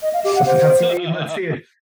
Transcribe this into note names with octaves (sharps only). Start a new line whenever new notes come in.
D#5
F5
G4
F#5
C5